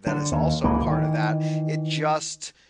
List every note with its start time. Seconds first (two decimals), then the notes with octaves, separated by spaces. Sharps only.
0.06 D3
0.32 D#2
0.64 D1 C#2 E3 A#3
0.87 D#3 E3